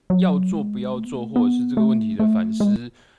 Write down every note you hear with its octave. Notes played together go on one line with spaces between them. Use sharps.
F#3
G#3
A3
B3
A3
B3
A3
A3
G#3